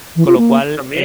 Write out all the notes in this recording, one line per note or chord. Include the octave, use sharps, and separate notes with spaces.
E3
F4
A#3